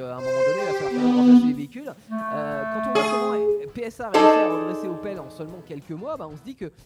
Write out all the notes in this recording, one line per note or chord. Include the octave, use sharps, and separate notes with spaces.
C5
G4
B3
A3
G#4
D#4 G#4 A4 C5 D5